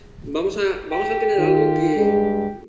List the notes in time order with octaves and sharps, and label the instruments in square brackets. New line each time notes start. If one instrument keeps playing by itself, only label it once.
[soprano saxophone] G4
[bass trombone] D#3 [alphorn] F4
[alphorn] G2 [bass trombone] G#3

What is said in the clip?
vamos a, vamos a tener algo que,